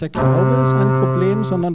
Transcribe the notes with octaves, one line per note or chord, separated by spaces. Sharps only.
C3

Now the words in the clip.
der Glaube ist ein Problem, sondern